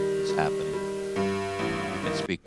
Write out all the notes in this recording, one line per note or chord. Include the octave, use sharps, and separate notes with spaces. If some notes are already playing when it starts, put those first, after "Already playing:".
Already playing: D#3 G3
G3
G3
G2
A1
D#3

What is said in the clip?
is happening, but we can speak